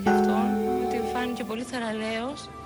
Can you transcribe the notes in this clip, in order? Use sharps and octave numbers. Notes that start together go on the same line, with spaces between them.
G#3 F#4 A4 F#5 G5